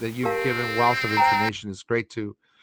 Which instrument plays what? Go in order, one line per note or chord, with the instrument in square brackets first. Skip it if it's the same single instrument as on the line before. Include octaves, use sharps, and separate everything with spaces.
[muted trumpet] C4 [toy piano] G4 A#4 F5 A5
[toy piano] C5 G5 A#5